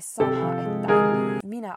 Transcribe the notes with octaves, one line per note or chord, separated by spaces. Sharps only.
C3 G4 A4
F3
G#3
G#3 G#4 A#4
C3